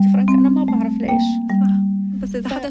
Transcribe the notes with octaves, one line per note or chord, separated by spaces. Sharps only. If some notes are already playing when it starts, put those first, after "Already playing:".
Already playing: G3
C4
A3
A#3 G5
G3